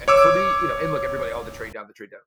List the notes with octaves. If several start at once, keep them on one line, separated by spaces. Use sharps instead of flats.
C#5 D6 E6